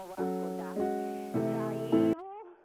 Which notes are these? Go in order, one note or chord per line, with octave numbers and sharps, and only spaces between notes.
F#3 C#4 F#4 A4
G#3 C#4 F#4
C3 E3 A3
A2 E3 C4 E4 A4